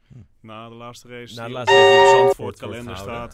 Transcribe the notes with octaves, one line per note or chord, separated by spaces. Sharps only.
G4 C#5 F#5 A#5